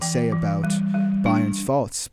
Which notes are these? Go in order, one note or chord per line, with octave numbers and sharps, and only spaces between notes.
E3 G5
E3
G3
G3
D4